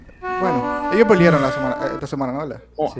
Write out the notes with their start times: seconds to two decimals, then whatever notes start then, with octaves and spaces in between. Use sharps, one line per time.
0.23 F#4
0.42 B3
0.62 D4
0.81 D4
1.01 D4
1.79 E4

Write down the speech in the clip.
Bueno, ellos perdieron la semana, eh, esta semana, ¿no?